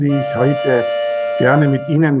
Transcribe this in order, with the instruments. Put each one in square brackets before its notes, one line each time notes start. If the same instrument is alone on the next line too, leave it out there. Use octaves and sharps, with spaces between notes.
[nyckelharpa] D5 F5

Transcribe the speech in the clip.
die ich heute gerne mit Ihnen